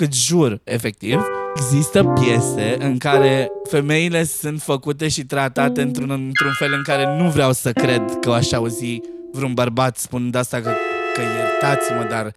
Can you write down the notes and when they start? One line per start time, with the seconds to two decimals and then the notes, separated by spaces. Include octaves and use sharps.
1.11 G4 B4
2.00 C3 D4 F4
3.12 G4 G#4 B4 D5 G#5
5.56 B3
6.35 D#6 F6 F#6 G#6 C7
6.92 C#5 F#5
7.77 C4 E4 F4
10.66 F4 F#4 G#4 A4 E5